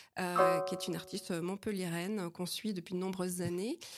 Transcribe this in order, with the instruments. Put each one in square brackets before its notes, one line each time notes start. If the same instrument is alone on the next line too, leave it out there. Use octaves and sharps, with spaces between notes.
[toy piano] F#4 C#5 F#5 C#6 D#6 E6